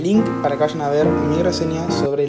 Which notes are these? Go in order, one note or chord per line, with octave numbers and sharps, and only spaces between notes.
A#2 F3 C4
F2 D3 F3 A#3 D4
A#2 G3 D4 F4